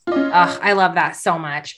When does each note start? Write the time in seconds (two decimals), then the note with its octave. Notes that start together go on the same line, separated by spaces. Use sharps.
0.07 F4
0.12 D#5
0.16 C#4